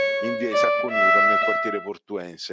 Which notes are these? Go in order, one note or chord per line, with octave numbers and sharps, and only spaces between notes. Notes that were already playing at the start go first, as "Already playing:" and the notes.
Already playing: C#5
D5
E5